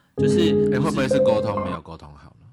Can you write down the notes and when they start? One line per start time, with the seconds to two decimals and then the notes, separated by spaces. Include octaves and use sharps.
0.17 G1 F2 D3 G#3 G#4
0.41 G#4
1.11 C5
1.57 C6